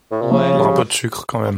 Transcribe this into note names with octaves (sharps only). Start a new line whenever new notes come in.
A2
A#2
C#3 F3
G3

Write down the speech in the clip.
Ouais. Pour un peu de sucre quand Un même.